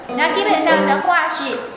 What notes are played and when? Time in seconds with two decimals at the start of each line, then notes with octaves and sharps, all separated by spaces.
0.09 B3
0.30 D#4
0.49 D#4
0.69 G3 C5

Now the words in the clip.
那基本上的话是